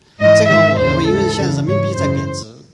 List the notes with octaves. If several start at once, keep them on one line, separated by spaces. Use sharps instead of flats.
G#2 E3 D#5
G#2 D#3 E5
D#2 C#3 E3 C5
G#2 E3 A4
F#2 C#3 E3
G#2 E3 C#5
F#2 C#3 E3 C5